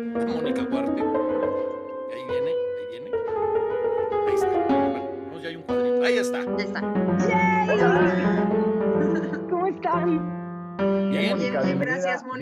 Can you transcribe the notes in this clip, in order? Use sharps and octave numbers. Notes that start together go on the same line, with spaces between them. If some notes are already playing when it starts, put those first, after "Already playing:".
Already playing: A#3
A#3
B3
C4
B3
C#4
D#4
A4
C5
B4
C5
B4
A#4
A4
G#4
A4
A#4
B4
A#4
A4
G#4
G4
F#4
F4
C#4
B3
G3
G#3
G#3
F#3
F3
F#3
F3
F3
F#3
G#3
G#3
A3
G3
F3
E3
F3
G3
F#3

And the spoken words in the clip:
a Mónica Huarte. Que ahí viene, ahí viene. Ahí está. Ya, para- por lo menos ya hay un cuadrito. Ahí está. Ahí está. Hola. ¿Cómo están? Bien, Bien, Mónica, bien, bienvenida, gracias, Moni.